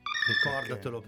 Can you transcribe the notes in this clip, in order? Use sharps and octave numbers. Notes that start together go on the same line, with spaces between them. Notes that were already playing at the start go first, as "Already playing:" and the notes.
D6
A#6
A6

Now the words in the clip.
Ricordatelo Perché?